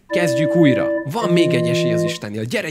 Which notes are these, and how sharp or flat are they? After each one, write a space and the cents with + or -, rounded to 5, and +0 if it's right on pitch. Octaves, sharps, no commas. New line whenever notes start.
E4 +0 D5 +0
E3 +0 F4 +0 D#5 -20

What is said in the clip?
kezdjük újra. Van még egy esély az Istennél. Gyere,